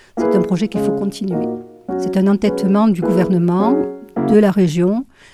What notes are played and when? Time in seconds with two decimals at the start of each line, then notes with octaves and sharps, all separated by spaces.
0.17 A#3 E4 G#4 B4
0.74 C#3 G#3 C#4 G#4
1.31 A#2 A#3 D#4 F#4 A#4
1.88 F#3 C#4 F#4
2.45 F#3 C#4 G#4 B4
3.02 A#3 E4 G#4 B4
3.59 F#3 C#4 G#4
4.16 C#3 F#3 A#3 E4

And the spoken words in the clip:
c'est un projet qu'il faut continuer. C'est un entêtement du gouvernement, de la région